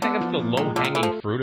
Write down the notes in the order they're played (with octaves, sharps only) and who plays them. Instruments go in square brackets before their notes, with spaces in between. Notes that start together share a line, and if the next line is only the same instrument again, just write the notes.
[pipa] D3 [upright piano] B3
[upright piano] F3
A#2
[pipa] D#3 [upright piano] G#3
[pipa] D3 [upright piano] F4
[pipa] D#3
[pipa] E3 [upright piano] A3
[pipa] F3